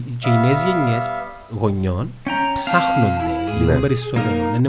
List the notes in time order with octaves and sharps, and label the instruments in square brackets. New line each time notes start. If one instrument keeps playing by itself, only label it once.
[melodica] G3 B3 E5 F5
[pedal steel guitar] C#4 G5 A#5
[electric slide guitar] C4 A5 [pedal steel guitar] F5
[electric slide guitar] E4
G#4
[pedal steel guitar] A#3 A#4 [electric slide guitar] D#4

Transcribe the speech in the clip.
και οι νέες γενιές γονιών ψάχνονται λίγο Ναι. περισσότερο. Δεν είναι